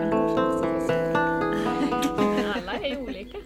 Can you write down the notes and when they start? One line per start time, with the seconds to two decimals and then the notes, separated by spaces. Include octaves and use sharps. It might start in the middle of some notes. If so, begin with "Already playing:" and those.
Already playing: E3 D4
0.12 A3
0.37 C4
0.63 E3
0.89 E3
1.15 D4
1.41 G#4
1.66 B3
1.91 B3
2.18 G#3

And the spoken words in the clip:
Men då kändes det så svårt. Men alla är olika.